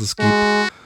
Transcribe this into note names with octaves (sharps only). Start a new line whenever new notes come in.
G#3 F#4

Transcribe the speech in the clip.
es gibt.